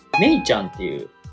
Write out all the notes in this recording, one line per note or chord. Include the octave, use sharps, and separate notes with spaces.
G#5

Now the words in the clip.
めいちゃんっていう、